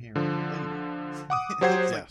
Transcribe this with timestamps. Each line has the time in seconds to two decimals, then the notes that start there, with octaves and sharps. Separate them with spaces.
0.15 D3 F3
1.30 F#5 D6 D#6
1.61 F#3 G4 C5 F#5 G#6 C7